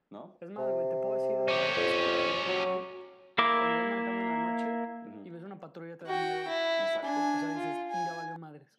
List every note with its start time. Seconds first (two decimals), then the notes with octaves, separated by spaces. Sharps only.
0.58 C3
1.48 C#4 G4
1.77 F2
2.48 F#3
3.38 A#3 E4 A#4 D6
6.06 F#4 G5
6.48 E4
7.04 D4 G#5
7.56 F4
7.91 G#5